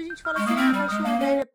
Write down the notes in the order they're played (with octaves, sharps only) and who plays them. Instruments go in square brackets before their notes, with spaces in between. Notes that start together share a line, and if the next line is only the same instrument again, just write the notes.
[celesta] G6
F6
[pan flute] G#3 [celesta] C#6
[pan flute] A#3 [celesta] D#6
[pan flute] C4 [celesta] F6
[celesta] G6
[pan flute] G3 [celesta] F6
[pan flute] G#3 [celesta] D#6
[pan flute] A#3 [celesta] F5
[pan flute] C#4 [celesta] C#5